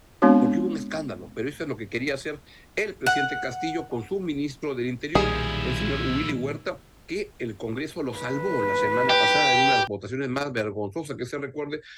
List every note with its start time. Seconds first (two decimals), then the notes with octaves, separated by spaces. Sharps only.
0.22 G#3 B3 C4 D4 F#4 C#5
3.06 F#5
5.15 B1 A#2 D#3 F3 G3 E4 G#4
8.18 B4
9.09 G4